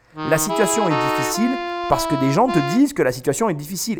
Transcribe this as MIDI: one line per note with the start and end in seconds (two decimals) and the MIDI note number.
0.15 0.48 51
0.49 0.89 64
0.49 0.89 68
0.89 1.31 63
0.89 1.31 66
0.89 1.31 69
1.34 1.90 65
1.92 2.38 64
2.47 2.75 65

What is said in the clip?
La situation est difficile parce que des gens te disent que la situation est difficile